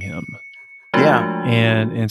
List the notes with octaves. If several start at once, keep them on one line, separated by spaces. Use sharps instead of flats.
C#7
F3 G#3 A3 D4 F4 F#4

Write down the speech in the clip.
him. Yeah. And and